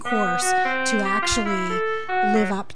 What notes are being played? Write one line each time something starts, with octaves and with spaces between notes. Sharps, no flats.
B3
F#4
C4
G4
F4
E4
A4
F#4
F#3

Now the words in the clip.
course to actually live up